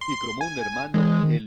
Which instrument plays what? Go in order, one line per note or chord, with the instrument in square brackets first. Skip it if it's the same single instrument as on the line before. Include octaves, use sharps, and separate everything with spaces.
[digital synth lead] C6
G#5
[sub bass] E3 [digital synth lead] G#3
[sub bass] D#3